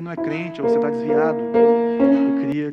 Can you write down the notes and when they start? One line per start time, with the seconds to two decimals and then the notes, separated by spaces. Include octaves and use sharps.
0.17 E4
0.63 A#3
1.09 A#3
1.54 A#3
2.00 C#4